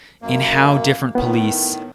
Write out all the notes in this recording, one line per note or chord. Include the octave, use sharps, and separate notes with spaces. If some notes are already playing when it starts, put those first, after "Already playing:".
F#2 A#3
A2 D#3 B3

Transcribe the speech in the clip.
in how different police